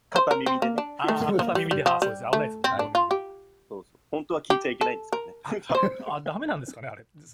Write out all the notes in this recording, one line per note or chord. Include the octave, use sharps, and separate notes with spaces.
C5
A#4
C4
A#3
D4
A3
A#3
G3
G3
F3
G3
A3
C4
D4
F4
G4
G4
A4
A#4
C5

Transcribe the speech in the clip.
片耳でね。あー片耳で。あーそうです。ね危ないですもんねはい。両耳には、そうそう。本当は聞いちゃいけないんですけどね。あダメなんですかねあれ。